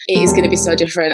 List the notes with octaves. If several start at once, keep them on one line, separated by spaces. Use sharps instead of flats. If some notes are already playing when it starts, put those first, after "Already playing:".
F3
E1 G3
E1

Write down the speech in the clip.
it is going to be so different